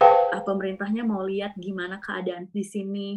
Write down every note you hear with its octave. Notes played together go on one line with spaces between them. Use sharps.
G#4 B4 C5 F5 G5 A5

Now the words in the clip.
uh, pemerintahnya mau lihat gimana keadaan di sini.